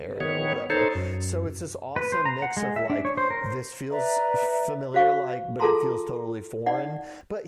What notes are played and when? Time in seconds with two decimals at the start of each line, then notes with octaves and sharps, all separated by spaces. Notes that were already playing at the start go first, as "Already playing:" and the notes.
0.20 D#3 B3 C#5
0.70 D#4 A4 C5 C#5
0.95 F#2
1.96 B4
2.12 C5
2.26 A#5
2.42 F#5
2.57 G#3
2.76 E5
2.90 D4
3.05 C#5
3.17 C5
3.30 A#4
3.43 C5
3.91 B4 D5 E5 A#5
4.94 F#4 C5 F5 C#6
5.60 F4 G#4 A4 A5 A#5 C6
6.66 D#4 D5 F#5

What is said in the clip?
area Yeah. or whatever so it's this awesome mix of like this feels familiar like but it feels totally foreign but